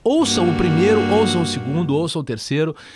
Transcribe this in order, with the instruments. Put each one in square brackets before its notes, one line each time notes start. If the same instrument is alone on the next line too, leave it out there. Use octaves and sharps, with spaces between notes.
[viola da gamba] G2 A#3 F#4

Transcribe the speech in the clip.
Ouçam o primeiro, ouçam o segundo, ouçam o terceiro,